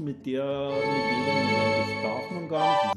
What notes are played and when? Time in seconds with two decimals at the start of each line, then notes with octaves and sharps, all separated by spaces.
0.69 G#1 A4 C#5 C#7
2.56 D5 G5 A5 B5